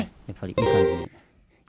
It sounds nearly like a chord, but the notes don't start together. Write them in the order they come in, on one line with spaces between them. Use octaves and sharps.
C5 A#4 G4